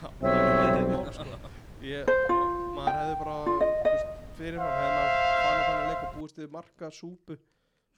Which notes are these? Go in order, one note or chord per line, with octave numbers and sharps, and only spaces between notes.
B1 G3 C4 C#5 E5 E6
C5
F4
G5
F4
D#5
D#5
C5 E5 F5